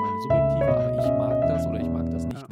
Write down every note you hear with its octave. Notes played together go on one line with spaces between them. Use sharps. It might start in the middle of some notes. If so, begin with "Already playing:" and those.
Already playing: A3 B5
C#2 E5
C#5
B2 D#5
E5
C#4 D#5
D#5
E2 E5
E2